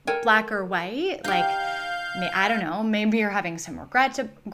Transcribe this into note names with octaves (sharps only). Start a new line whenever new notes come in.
A4 A#4 G5 G#5
D#4 G4 F5 G6